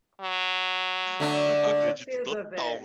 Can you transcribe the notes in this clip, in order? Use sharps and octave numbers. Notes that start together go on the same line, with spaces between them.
F#3
D3 A3 D4